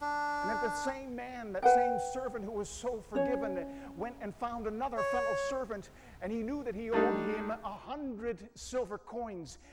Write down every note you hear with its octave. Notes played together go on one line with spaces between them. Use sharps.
D4
B4 F#5 G5
C#4 C#5
C#5
G3 A3 D4 D#4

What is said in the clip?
And that the same man, that same servant who was so forgiven, went and found another fellow servant, and he knew that he owed him a hundred silver coins.